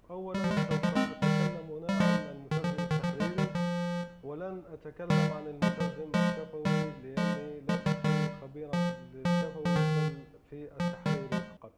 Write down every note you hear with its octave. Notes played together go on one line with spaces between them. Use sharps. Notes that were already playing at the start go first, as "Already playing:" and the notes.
G3
F3
G#3
D#3 G3
D#3 G3
F3 G#3
G#3 C4
D#3 G3
G3
F3 G#3
D#3
F3
F3
D#3
F3
F3 G#3
D#3 G3
F3
D#3 G3
F3 G#3
F3
F3 G#3
D#3 G3
F3 G#3
F3 G#3
D#3 G3
D#3 G3
F3
F3
F3
D#3
F3
D#3 G3
F3 G#3